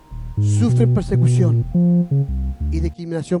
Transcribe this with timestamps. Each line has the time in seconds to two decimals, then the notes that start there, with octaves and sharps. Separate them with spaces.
0.11 D#1
0.37 G#2
0.69 B2
0.99 E1
1.14 B2
1.42 A#2
1.62 E1
1.74 F3
2.11 C#3
2.28 C2
2.60 D2